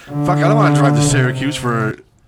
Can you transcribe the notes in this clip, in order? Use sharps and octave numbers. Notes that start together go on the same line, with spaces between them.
D3
C3
C3